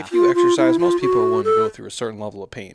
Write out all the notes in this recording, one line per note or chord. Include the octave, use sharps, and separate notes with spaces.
F4
F4
E4
F4
F#4
A4